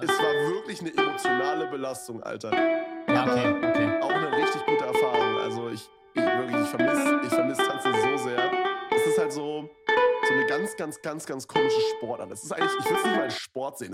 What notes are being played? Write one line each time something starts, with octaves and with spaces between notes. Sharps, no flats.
G4
A4
G4
F#4
F#4
E4
D4
B3
D4
E4
D4
E4
F#4
G4
A4
G4
A4
A4
A4
G4
E4
F#4
D4
E4
D4
C#4
D4
E4
G4
G4
A4
G4
F#4
F#4
G4
A4
A4
B4
A4
A4
G4
A4
G4
F#4
E4